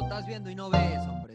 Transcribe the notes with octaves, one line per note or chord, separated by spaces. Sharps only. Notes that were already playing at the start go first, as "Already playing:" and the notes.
Already playing: C2 B2 G5
E2 D3 F3 F5